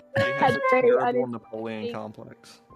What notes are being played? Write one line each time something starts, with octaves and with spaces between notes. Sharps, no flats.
C#5
C5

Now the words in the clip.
She has a terrible uninteresting. Napoleon complex.